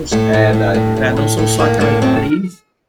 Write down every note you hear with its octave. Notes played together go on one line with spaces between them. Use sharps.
A2 A3
A2
A2
A2
A2
A2
A2 A3
A2 A#3
A2 A#3
F#2 C4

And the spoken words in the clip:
É, da é, Não são só aquelas três.